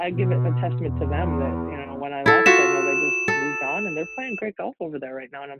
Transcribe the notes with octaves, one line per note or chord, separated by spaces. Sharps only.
B2
E2
E4 A4
F4 F#4 E5 E7
A4